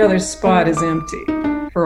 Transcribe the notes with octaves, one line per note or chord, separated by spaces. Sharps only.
D#4
A3
D6
D#4
D4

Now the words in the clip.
other spot is empty for